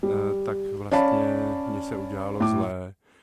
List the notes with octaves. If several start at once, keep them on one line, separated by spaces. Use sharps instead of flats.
G3
C#4 D5 F5 A5 B5
A2 D6